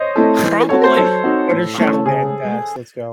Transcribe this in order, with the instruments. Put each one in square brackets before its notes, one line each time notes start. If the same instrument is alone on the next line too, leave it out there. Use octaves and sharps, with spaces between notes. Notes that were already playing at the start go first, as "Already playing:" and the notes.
Already playing: [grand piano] C5 C#5 D#5
[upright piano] A3 C4 E4 A4
E3
[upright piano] C4 F#4 A4 [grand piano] C#5
[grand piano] C5
[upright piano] F#3 [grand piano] A4
[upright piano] C4 D#4 F#4
A2
E3 A3 C#4
[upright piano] C#3 [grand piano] G#4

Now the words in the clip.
probably Twitter Shadow Band Fest. Let's go.